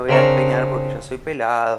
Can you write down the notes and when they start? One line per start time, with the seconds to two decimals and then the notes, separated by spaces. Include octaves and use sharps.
0.09 C#3 C4 D4 A#4 C#6